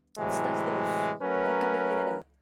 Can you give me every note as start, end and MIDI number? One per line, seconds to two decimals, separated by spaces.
0.19 1.13 45
0.19 1.13 48
0.19 1.13 52
0.19 1.13 54
0.19 1.13 56
1.22 2.19 54
1.22 2.19 57
1.22 2.19 61
1.22 2.19 70
1.22 2.19 71